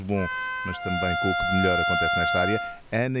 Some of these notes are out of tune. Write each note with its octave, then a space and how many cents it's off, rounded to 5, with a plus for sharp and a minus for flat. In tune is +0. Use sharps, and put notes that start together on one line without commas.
C5 -35
F5 +0